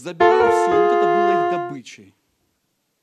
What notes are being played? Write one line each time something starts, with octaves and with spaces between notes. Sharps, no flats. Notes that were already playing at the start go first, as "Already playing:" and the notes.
F4 A4
F#4
A#4
F4 A4
G#4